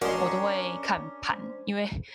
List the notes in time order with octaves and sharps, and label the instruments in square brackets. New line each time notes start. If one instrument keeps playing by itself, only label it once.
[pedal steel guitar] C#4 [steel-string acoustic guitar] D4 A#5 [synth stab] F#4 D#5 [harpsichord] A#4 A5 C6
[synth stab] C5